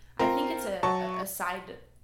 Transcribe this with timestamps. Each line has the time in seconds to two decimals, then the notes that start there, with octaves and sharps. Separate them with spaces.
0.19 C4 F4 A#4
0.83 F#3 A5 C#6